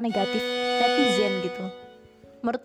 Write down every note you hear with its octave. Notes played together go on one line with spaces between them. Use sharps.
B3 F#5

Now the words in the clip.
negatif netizen gitu. Menurut